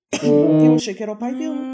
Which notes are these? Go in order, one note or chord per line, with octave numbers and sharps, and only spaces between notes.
D3
E3
D#3